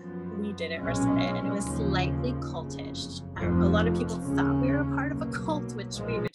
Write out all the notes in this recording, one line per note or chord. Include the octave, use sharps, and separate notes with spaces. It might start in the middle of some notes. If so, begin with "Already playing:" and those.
Already playing: F#2 F3 B3
B1 A#2 G#3 C#4
D#2 C#3 F3
F#1 F2 C#3
F1 F2 F3
D#2 C#3 G#3 C#4
B1 B2 F#3 A#3
B1 A#2 F3 G#3